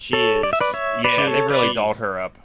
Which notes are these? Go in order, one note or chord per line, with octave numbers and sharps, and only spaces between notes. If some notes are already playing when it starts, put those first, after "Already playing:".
A4 C#5
D5
E5
B4 D5
C#5 E5
B4 D5
D5
A4 C#5
B4 D5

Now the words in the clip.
She is. Yeah, they've really dolled her up.